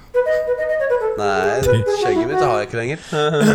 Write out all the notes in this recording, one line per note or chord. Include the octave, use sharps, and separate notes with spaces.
B4
D#5
B4
D#5
D#5
C#5
B4
A4
G#4
A4
G#4
B4
G#4
F#4
E4
F#4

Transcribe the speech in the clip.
Nei, skjegget mitt har jeg ikke lenger.